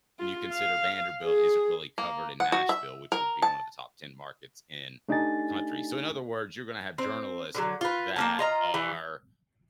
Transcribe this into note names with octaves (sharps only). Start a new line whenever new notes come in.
F4
F5
G#4
A#3
F#5
F#4
E5
A#4
A5
A3 D4 D#4 G4 G#5 A6
C4
D3 D#3 F#3
F4 B4
A#3 C#4 A5
F4 D#5 A#5
E3 G4